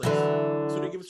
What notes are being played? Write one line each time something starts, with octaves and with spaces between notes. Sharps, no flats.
D3 E3 F#3